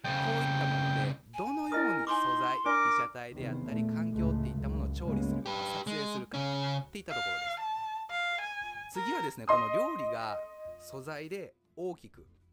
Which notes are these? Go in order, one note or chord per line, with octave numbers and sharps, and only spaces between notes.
F2 C#3 G5
G#5
E4 A#4 D#5 D#6
D#4 G#5 C6 D6
D4 A#4 D5 D6
E2 C3 D#3
A#2 A3
C#2 A2 G#3 A3
C#2 F#2
C#2 G2 G#3 A#3 B3 C#4
G4 B4
G#3
C#3 C#4
F5
A5
F5
G#5
A#4
D#5 C6 D#6